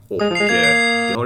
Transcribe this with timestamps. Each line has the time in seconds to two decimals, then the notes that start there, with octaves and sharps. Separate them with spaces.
0.20 G#3 D#6
0.30 F3
0.35 G#3 C7 F7
0.49 A#3 G#6
0.63 C7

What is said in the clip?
och eh, det har